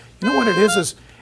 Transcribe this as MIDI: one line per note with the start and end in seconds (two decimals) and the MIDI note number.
0.24 0.67 72
0.68 0.80 77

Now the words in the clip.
You know what it is is